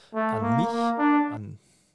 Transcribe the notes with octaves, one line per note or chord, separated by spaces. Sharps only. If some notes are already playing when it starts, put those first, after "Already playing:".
A3
A#3
A#3
D4